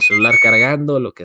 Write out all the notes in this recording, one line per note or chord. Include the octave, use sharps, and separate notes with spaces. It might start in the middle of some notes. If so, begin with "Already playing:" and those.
D#7
C7
D#7
C#7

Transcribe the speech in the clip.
celular cargando, lo que